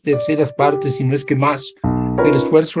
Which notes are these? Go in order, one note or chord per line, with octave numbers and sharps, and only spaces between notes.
D5
G4
B1
C#4 D#4 F4 A#4 B4 C#5